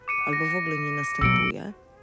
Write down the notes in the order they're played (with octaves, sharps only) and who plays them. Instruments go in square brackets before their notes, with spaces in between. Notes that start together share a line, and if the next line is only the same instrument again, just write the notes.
[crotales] D6 C#7 D#7
A#6
[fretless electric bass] A#1 B2 F#3 [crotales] E6 C#7 D7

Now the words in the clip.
albo w ogóle nie następuje.